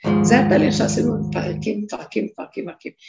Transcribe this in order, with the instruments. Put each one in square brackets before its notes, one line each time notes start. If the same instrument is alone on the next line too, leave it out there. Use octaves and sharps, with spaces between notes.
[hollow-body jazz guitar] D#2 G#2 F3 G#3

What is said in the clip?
זה התהליך שעשינו, מפרקים, מפרקים, מפרקים, מפרקים.